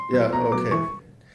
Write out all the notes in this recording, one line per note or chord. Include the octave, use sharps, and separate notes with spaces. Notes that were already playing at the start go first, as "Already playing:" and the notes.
Already playing: C6
F#3 B3
B2 A#5
F#3 B3 D6
E3 C#6